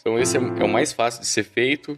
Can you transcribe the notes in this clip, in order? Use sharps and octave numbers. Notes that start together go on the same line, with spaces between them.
A2 F3 A3 C4 F4
A2 F3 A3 C4 F4